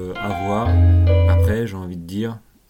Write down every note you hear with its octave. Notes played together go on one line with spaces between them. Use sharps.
F4
F5 G5 G#5
F2 D#4 G#4
D4 B4